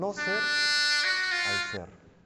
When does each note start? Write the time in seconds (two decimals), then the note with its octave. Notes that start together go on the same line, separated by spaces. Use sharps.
0.19 D4
1.05 F#4
1.32 F4